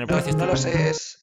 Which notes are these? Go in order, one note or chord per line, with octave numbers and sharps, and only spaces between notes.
F3 C4
D#3 G#4
C4
C3
C4
D#3 A#4